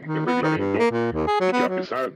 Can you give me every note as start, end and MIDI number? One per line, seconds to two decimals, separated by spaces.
0.06 0.24 51
0.27 0.41 59
0.43 0.57 51
0.58 0.76 43
0.79 0.87 58
0.91 1.12 46
1.13 1.25 39
1.27 1.39 68
1.40 1.49 54
1.53 1.66 59
1.68 1.82 54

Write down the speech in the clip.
reglamento y que a pesar